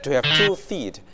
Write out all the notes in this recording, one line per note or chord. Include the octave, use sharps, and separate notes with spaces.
D3
D#3